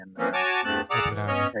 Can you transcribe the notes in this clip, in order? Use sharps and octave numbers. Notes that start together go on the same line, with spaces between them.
E3 F3 A#3 C4 C#4
F#4 C#5 G#5 A5 D6
E2 G2 A3 C4 A5 F#6
G#4 D5 F#5 A#5 D6 E6
E3
B2 C#4 C#5 D#5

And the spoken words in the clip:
En, uh, opruimen. Ja,